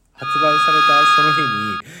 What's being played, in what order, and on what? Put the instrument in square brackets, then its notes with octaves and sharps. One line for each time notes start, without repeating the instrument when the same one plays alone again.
[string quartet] D#6 F6 G#6